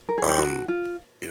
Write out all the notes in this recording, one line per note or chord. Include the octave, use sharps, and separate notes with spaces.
A#4
G#4
G4
F#4
F4